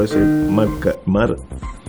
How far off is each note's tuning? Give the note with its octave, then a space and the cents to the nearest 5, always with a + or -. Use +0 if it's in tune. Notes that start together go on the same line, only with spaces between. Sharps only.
D#3 -30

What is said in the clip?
ese mar, mar